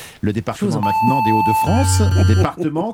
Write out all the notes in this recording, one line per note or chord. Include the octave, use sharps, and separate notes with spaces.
A5
F#2
F#2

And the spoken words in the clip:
Le vous département en prie. Des Hauts-de-France, département